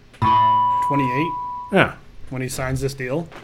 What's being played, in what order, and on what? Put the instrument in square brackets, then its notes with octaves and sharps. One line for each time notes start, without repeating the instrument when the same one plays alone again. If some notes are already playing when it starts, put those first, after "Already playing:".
[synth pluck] A2 D#6 A6 [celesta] B5 C#6